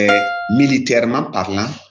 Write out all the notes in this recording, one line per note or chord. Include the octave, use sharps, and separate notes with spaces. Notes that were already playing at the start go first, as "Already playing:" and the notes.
F5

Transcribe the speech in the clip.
militairement parlant,